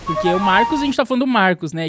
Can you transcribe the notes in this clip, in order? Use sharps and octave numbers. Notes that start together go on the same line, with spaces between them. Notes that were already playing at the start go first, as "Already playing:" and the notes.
C#6
D#5
G#5
D6
A#5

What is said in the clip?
Porque o Marcos, a gente tá falando do Marcos, né?